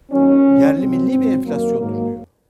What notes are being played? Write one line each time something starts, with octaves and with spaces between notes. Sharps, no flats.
D#2 D#3 F#3 C#4
C#2 C#3 F3
C2 C3 D#3 F#3 C4
G#2 F#3
F#2 D#3 F#3 A#3
G#2 D#3 F#3 A#3